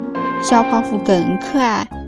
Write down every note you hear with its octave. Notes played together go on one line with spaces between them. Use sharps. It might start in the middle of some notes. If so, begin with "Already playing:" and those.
Already playing: F3 A#3 C#4
F3 C5
A#3 C#4 G5
F3